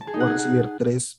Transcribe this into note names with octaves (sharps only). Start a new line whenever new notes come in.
A5
G#4
D#4
F#5
G#4